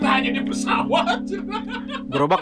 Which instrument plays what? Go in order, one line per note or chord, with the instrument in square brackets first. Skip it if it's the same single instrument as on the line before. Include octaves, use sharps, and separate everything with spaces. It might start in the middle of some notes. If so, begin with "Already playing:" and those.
[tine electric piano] G#3 B3 C#4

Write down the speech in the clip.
lah jadi pesawat. Gerobak